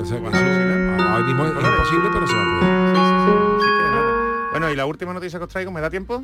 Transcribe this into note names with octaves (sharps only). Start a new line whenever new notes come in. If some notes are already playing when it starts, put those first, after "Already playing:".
Already playing: F3
F#3 F6 A#6 C#7
F3 A#5 D#6 F#6
D#3 C#6 F6 A#6 D#7
F3
F3 B5 F#6 C#7 F7
F3
F#3
G#5 C#6 F#6
G#3
C#6 G#6 D#7
A#3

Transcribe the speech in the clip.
O sea que eso ahora mismo es colores. imposible, pero se va a poder. Sí, sí, sí. Así que nada. Bueno, y la última noticia que os traigo, ¿me da tiempo?